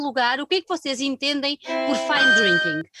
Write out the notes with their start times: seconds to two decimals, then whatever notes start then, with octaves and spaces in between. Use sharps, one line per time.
1.65 C4 E4
2.15 D#5 G6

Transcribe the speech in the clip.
lugar, o que é que vocês entendem por fine drinking?